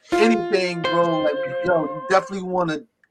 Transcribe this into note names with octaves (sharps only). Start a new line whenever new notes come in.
F4
C5